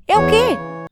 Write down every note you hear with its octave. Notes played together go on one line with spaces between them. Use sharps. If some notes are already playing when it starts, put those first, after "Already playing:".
E2 C#5
C#3
E3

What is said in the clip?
É o quê?